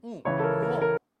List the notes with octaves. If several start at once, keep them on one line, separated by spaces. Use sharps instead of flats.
C#2 C#3 E3 C#5
A4
A#4
A#4
A#4